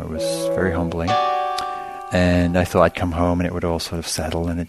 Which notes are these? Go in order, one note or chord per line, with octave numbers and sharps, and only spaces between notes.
E3 C#5
F#4 G4 D5 G#5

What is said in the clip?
It was very humbling. And I thought I'd come home and it would all sort of settle, and it